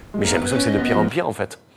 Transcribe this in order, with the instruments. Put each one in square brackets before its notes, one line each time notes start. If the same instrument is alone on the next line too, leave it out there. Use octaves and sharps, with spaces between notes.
[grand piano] G#3
A#3
[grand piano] B3 [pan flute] B4
[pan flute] B4
[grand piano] C#4
[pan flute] D#5
[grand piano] B3
[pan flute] D#5
[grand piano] F3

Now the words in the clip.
Mais j'ai l'impression que c'est de pire en pire, en fait.